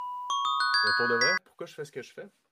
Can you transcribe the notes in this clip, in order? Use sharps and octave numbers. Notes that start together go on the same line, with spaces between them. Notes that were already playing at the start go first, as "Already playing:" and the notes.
Already playing: B5
C#6
D#6
F#6
G#6
F#6
G#6 B6